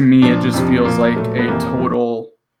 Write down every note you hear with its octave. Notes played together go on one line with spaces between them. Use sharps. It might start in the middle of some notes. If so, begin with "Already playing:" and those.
A#2 F3 D4
F2 C3 F3
A#2 F3 A#3
A#2 F#3 A3
B3
F2 C3 E3 A#3
F3